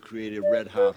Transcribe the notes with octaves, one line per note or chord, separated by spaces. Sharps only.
D5
B4